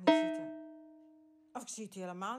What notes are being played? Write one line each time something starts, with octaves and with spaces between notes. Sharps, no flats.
D#4 E5